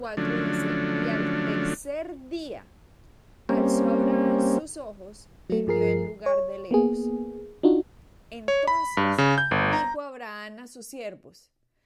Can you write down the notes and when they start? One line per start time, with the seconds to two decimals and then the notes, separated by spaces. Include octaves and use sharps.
0.17 D3 F3 F#3 A3 C#4 D4
3.49 G3 A#3 C4 C#4
5.50 F#3 A3
5.67 G2 F3 G#4 A#4 C7
6.26 C#5
6.71 A#3 B3 G#4
7.63 D4 D#4 F4 F#4
8.48 C#5
8.67 B5
8.97 G2
9.18 C#3
9.38 G6
9.51 G1
9.73 A#5